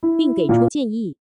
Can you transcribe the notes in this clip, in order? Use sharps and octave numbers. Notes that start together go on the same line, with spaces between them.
E4
A#2